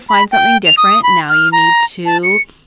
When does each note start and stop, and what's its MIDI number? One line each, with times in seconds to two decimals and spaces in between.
0.09 0.23 83
0.32 0.57 79
0.65 0.74 101
0.77 1.01 87
1.03 1.19 83
1.29 1.49 89
1.52 1.84 82
2.06 2.17 81
2.23 2.41 97